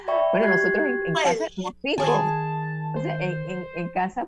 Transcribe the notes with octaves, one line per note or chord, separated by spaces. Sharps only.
D5 E5 G5 B5 C#6
F#4 G4 G5 F#6 G#6 C7
D#3 G#4 G#5 A5
C5